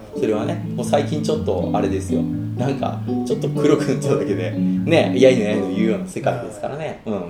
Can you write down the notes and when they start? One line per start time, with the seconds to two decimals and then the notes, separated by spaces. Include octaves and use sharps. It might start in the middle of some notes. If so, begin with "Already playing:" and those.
0.13 G3 D4 A4
0.37 A2
0.62 E3 A3
0.87 A2
1.11 E3 A3
1.35 F#2
1.60 E3 B3 D4
1.85 F#2
2.08 E3 B3 D4
2.33 A2
2.57 G3 B3 F#4
2.81 A2
3.07 G3 B3 F#4
3.31 D3
3.55 G3 D4 A4 C#5
3.80 D3
4.04 G3 D4 A4 C#5
4.28 A2
4.53 F#3 C#4
4.77 A2
5.01 F#3 C#4
5.26 F#3
5.50 C#4 F#4 B4 D5
5.75 F#3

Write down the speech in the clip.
それはねもう最近ちょっとあれですよ。なんかちょっと黒く塗っただけでねやいのやいの言うような世界ですからね、うん